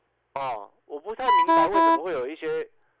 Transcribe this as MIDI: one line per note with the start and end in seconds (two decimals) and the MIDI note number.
1.28 1.42 83
1.48 1.64 64
1.74 1.95 64